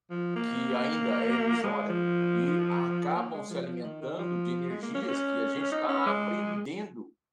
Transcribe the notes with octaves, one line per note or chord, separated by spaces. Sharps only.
F3
A#3
G#3
F3
A#3
G#3
F3
F3
D#3
D#3
F3
G#3
A#3
C#4
A#3
C#4
D#4
C#4
G#3